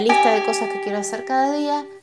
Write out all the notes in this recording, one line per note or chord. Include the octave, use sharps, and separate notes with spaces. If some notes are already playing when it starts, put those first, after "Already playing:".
G4 G#5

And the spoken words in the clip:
lista de cosas que quiero hacer cada día